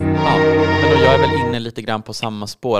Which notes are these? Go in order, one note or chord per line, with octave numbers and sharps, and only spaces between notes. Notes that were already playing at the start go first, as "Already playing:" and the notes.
Already playing: F#2 D#3
A#4
A#4